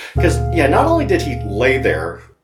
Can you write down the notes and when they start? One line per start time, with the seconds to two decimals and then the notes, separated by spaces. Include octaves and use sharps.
0.15 D2 A#2 G#4 F5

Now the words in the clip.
because yeah, not only did he lay there